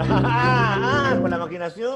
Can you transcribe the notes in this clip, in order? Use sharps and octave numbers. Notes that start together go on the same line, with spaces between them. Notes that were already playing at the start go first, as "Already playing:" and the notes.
Already playing: C2
C3 G3 D4
C2
C3 G3 C4 F4
G3
C4 G4 A#4
A#2
G3 C4 F4 C5